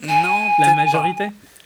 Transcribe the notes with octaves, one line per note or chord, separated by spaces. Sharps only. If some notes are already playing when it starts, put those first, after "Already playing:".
G#5